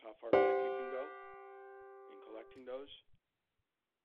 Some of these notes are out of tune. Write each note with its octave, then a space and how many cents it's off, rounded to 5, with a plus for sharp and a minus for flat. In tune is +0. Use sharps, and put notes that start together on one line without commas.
G4 +0 C5 +0 F#5 -35